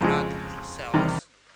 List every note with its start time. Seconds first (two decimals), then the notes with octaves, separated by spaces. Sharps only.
0.01 F2 C#3 F3 G#3
0.94 E2 C3 D#3 G3